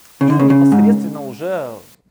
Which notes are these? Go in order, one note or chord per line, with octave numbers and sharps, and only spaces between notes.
C#3
D3
C#3
C#3
G#2